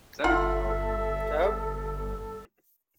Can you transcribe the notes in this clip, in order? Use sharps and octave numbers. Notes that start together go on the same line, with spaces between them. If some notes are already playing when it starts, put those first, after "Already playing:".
G1 F4 A4 E5 F#5